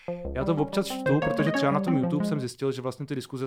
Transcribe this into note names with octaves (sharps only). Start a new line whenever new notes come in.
F3
C#2
G3
C#4
G3
C4
D#3 C5
A#3 C#5
G#3 C#5
D#5
C#4 C#5
G3
C4
F3
G#3